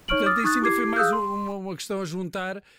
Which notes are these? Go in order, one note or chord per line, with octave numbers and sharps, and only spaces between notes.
D#4 C#5 C#6 F6 D7 F#7
D6 D#6 F6 A6
D#4 C#6 D#6 F#6 A6
E4 G4 D6 G#6 C7
G#4 F5 D#6 E6 F#6 G6
C6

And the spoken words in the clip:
Portanto, isso ainda foi mais uma, uma questão a juntar uh,